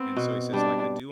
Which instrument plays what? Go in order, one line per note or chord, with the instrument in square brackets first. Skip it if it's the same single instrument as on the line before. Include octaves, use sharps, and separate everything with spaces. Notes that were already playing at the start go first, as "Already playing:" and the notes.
Already playing: [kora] B3 [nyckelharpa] C4
[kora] B2
[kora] G3 [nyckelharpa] D4